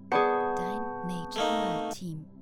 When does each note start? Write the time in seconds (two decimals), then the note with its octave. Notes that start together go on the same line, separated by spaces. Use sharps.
0.12 B3 G#4 D5 A5 C#6 G6 C#7
1.36 A3 A#3 D#4